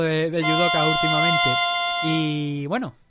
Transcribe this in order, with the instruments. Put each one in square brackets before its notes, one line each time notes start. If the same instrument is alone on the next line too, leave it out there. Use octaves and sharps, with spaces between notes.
[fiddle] F5 C6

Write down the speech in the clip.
de, de últimamente. Y bueno,